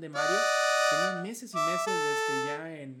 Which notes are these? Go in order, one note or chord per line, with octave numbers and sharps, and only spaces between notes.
D5 D#5 F#5
E5 D6
A4